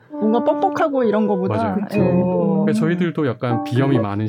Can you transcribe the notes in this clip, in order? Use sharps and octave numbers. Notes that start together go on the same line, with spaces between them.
D4
B4
F#2 C3 E4 F4 G#4 D#7
A4 A#4
D#5
D4 G5 C#6
D#3 E3 D4 D#4 F#4 G#6
E4 F#4 B4 C#5